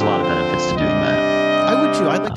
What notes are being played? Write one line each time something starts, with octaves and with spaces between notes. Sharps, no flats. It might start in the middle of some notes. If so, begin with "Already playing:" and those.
Already playing: D3 F3 C4 G4
C5
C3 G3 D4 D#5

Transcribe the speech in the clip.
a lot of benefits to doing that. I would too. I'd like Uh.